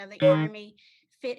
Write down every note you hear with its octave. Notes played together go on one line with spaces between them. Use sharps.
D#3 C#5